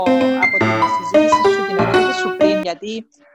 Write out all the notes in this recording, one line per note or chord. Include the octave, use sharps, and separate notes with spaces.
C4
C4
C7
A2
B5
D#4
B5
G4
A#1
F#4
D#4